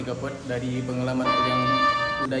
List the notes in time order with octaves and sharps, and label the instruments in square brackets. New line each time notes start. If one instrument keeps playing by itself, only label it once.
[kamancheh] D#4 D5